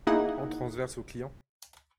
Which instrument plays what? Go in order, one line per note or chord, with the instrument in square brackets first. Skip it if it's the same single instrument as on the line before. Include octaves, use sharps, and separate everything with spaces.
[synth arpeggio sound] A#3 D#4 E4 G#4 F#5